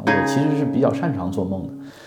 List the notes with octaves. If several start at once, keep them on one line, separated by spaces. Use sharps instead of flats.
C#3 D#4 G#4